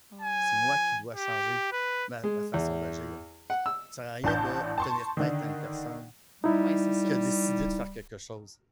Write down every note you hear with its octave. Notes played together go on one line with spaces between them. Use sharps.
G#5
G4
B4
G#3
E2
F#5
E6
A1 D4 A5 G6
A5 C6 C#6
D3 D#3
G3 D#4 E4